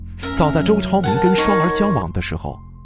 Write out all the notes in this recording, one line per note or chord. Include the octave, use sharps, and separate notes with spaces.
C#4 A#4 E5
F#3
A#4 F#5 G#5 A5
D#4 C#5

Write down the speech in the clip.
早在周超明跟双儿交往的时候，